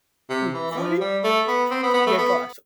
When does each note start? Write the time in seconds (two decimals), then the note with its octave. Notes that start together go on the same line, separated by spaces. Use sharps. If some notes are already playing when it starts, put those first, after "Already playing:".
0.30 C3
0.54 E3
0.72 E3
0.77 F3
1.01 G3
1.24 A3
1.48 B3
1.71 C4
1.83 B3
1.94 B3
2.07 A3
2.19 B3